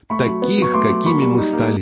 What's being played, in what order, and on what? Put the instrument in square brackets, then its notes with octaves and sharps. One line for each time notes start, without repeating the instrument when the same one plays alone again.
[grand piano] A3 B5 C#6
F#3
B3
F#3 C#6
A3 C6 D6
F#3
A#3 B5 C#6
G3
D#4
A#3